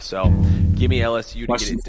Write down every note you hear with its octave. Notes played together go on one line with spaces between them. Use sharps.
F1 E2 G2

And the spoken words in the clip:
So, give me LSU Question to get it.